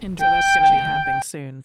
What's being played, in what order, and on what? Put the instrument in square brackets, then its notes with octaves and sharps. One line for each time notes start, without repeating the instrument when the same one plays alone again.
[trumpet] G5
G5